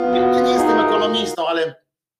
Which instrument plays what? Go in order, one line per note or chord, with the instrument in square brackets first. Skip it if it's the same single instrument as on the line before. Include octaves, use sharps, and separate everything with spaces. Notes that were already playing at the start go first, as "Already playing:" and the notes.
Already playing: [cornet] B3 [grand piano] F4
[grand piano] F#4
F4
[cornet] D#4 [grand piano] G#4
[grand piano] A#4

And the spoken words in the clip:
Ja nie jestem ekonomistą, ale,